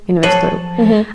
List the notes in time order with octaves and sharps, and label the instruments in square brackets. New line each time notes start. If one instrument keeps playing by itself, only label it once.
[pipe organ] F3 [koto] F#3 G#4 A4 [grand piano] A5 D#7 F#7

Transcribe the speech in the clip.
investorů. Uh-huh.